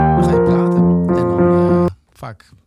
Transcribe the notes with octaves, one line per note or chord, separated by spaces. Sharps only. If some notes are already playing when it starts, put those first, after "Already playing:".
Already playing: D#2 G5
F3
A#4
F3
F2
F3
F3
F3